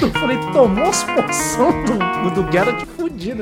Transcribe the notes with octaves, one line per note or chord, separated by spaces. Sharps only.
D#3 A#4
D#3
F#3
F#3
B3 G#4
G#3 F4
B3 F4
G#4
D3
F4
D#3 D#4
A#3
D#3
A#3
A#3 F#4
D#3
D#3
D#3
F3 G#4